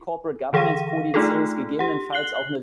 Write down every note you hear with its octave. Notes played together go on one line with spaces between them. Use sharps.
D3 E3 G#4 F5 A#6 D#7
A3 D4 D#4 F4 G#4 A4
G4 F#5
F#6 C7 F#7 G7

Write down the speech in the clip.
Corporate Governance Kodizes gegebenenfalls auch eine